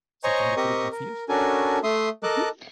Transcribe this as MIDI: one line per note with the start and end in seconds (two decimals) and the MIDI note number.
0.24 0.54 72
0.24 0.54 73
0.24 0.54 75
0.24 0.54 80
0.24 0.54 82
0.24 0.54 85
0.57 0.88 60
0.57 0.88 67
0.57 0.88 70
0.57 0.88 75
0.57 0.88 85
0.57 0.88 87
0.92 1.24 70
1.29 1.79 61
1.29 1.79 62
1.29 1.79 66
1.29 1.79 69
1.29 1.79 70
1.29 1.79 80
1.83 2.09 57
1.83 2.09 76
1.83 2.09 84
1.83 2.09 87
2.23 2.49 69
2.23 2.49 70
2.23 2.49 75
2.23 2.49 81
2.23 2.49 86
2.23 2.49 90